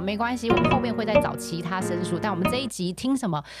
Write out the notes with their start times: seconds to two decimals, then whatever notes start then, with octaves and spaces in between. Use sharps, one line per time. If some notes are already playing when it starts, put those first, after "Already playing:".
Already playing: F2 G3
0.50 A#2 F#3 A#3 F4
0.57 E4
0.65 D#4
0.71 E4
1.15 D4
1.80 A2 F3 G#3
2.45 D#4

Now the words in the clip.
没关系，我们后面会再找其他生日数。但我们这一集听什么？